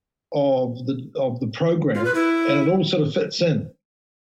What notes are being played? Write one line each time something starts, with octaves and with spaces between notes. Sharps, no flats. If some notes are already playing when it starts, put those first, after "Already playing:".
F4
B4
E4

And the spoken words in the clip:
of the of the program, and it all sort of fits in.